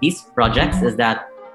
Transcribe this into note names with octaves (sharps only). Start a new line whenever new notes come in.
B2
D3
F#3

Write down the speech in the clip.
these projects is that